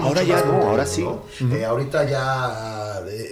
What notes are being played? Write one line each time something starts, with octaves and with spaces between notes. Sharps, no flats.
G#4 C5 D#5 E5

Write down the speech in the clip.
Ahora ya no, ahora sí. ahorita ya,